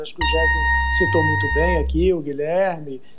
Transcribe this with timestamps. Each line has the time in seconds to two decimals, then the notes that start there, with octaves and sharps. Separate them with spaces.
0.21 C2 A#5
1.06 G2
1.51 C2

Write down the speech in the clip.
Acho que o Gessner citou muito bem aqui, o Guilherme.